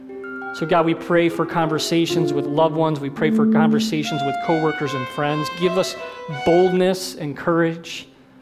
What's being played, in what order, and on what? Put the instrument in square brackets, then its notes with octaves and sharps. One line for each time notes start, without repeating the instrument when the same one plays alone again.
[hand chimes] G4
F6
G5
A#4
C5
E4
E4
G#4
F#4
E5
[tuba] D3 [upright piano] F4
[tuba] A3
[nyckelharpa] F5
F#5
C5
C5
E5
B4
F#5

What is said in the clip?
So, God, we pray for conversations with loved ones. We pray for conversations with coworkers and friends. Give us boldness and courage.